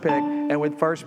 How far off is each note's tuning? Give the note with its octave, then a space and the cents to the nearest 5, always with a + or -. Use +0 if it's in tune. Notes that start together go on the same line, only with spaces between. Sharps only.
D4 +0 A5 +0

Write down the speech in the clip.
pick, and with first